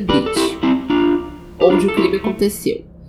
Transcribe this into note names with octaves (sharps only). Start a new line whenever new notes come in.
G4 B4
A4
E4 G4
C4 E4
D4 F4
G4
D4 F4
A4
E4 G4
A3